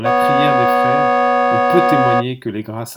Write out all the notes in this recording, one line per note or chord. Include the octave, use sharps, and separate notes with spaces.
B3 C#5